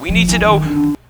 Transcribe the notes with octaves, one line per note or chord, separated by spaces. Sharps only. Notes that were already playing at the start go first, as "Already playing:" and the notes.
F3
E3
E3
D#3
D3